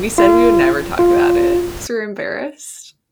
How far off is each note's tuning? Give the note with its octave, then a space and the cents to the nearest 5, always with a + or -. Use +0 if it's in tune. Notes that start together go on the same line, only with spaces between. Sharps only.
F4 -35
F4 -5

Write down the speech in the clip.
We said we would never talk about it because we're embarrassed.